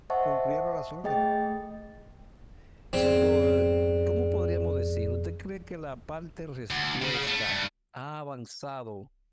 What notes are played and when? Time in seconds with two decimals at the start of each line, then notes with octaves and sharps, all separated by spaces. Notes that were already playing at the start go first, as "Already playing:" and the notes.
0.10 C5 D#5 E5 F#5 A5 C#6
1.04 A3 G#4 D#5 G5 A6
2.93 F2 G#2 B2 C4 G#4 D5
6.71 D2
7.02 C#3
7.27 A3
7.49 G2